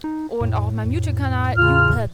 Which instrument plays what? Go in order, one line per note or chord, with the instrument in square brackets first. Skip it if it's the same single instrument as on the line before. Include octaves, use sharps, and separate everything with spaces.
[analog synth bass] D#4
[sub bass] F2 [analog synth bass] A2
[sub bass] F2
[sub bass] E2 [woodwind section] C#3 F4 F6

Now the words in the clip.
und auch auf meinem YouTube-Kanal,